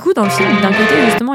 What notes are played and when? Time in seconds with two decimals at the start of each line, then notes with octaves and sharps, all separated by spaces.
0.23 C3 F3
0.39 G#3
0.73 A3 G#4 A4 D#5
0.96 F3 G#3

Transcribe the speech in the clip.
coup, dans le film, d'un côté, justement,